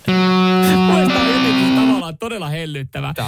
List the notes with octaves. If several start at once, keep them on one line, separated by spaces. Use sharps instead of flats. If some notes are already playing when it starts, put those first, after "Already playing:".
F#3
C4 D5